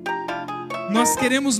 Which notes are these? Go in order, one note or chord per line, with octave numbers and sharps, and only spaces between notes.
G4 A#5
G3 D4 E4 F4
G#4
C#5 E5
D#4 F4 A#4
D4 G#4 A4 C5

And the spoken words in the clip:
Nós queremos